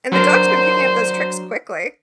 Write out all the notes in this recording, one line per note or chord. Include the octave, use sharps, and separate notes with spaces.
F#3 D4 A#4 C5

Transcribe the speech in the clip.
And the dog's been picking up those tricks quickly.